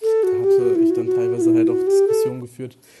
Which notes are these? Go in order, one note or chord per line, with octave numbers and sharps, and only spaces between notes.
A4
F#4
G4
F#4
E4
F#4
F#4
F#4
E4
F#4
G4
A4